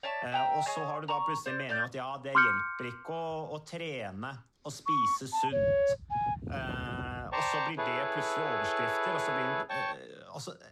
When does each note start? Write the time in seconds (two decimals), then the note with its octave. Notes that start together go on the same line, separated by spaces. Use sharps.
0.03 C#5 D5 E5 A5
0.32 E5 G5 A#5
0.66 G#4 C#5 D#5
1.08 A#5 C#6
1.46 C5 D5
1.69 D5 F6 G6
2.35 C6 D6 F6 G6 C#7
4.86 C#6
5.32 A5
5.52 C#5
6.10 G#5
7.32 C5 D5 G5 A5 A#5 C#6
7.78 E4 G#4 A4 B4 C#5
9.70 C#5 G5 A5 C#6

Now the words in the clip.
Eh, og så har du da plutselig meningen at ja, det hjelper ikke å, å trene og spise sunt. Uh, og så blir det plutselig overskrifter, og så blir uh, altså,